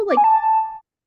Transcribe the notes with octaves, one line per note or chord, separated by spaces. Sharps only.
D6
G#5
A5